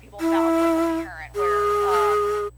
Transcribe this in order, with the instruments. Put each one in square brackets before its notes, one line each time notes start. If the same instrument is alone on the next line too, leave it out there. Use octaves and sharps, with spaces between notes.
[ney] E4
G#4